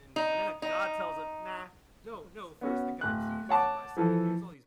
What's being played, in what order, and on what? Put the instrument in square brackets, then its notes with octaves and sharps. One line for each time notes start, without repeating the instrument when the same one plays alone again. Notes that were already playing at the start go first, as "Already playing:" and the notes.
[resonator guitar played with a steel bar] D#4
D#4
[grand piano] B3 C#4 F#4
D1 F#6
C#5 F#5 A5 D6
E3 F3 A4